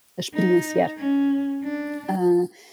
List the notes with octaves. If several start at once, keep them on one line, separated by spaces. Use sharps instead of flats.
D#4
C#4
D4